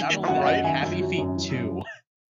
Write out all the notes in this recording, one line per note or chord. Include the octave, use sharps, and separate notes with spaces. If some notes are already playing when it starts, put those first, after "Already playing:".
Already playing: D#3 E5 G#5
A#3
F#3 F#5
E5
F#2 D#5 F#5
D#3 E5 G#5
F#2
F#3
F#2
E3
F#2